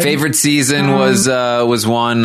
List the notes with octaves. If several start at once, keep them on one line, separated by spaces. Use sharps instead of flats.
G3